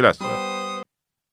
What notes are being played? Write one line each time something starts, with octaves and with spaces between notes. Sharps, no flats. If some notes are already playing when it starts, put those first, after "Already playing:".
G3 B3 C5 D#6